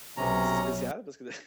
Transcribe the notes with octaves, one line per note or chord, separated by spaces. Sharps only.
B1 C3 C#4 A#5